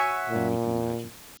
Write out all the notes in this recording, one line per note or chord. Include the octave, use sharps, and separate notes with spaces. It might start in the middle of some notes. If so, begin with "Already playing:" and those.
Already playing: F#4 C#5 E5 G#5
A#2